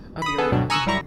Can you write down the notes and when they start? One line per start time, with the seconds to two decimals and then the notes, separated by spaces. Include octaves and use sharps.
0.22 B5 D#6
0.38 B3 G#4 A4
0.51 D2 G2 B2 F#3 D4
0.70 G#5 A#5 C#6 D#6 E6 F#6
0.86 F#2 G3 E4 A#5 C#6